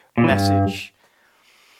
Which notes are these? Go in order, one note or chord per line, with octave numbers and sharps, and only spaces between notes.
A#2
E3
G2